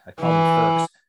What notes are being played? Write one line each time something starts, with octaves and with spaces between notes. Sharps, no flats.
E3